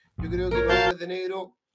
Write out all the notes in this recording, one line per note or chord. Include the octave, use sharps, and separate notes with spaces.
A#1 G#2
A#4 C#5
F4 F#4 F5 A5 G6